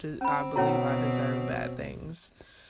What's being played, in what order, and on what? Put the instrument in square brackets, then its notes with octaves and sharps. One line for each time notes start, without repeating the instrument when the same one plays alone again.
[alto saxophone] C4 [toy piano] C#4 B5
[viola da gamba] B2 [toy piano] C#4 E4 A#5 [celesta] F#4 C#5 F#5